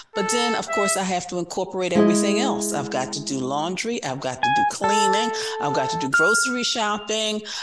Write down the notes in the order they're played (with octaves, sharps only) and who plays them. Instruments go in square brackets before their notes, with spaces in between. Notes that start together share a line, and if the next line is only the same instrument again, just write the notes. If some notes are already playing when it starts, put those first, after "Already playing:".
[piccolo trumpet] A4
E5
[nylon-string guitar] G#3 E4 G#4 D#5
[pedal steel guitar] G#5
A4
F6